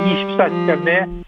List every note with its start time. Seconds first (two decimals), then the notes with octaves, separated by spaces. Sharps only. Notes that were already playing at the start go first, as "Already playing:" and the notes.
Already playing: G3
0.47 F3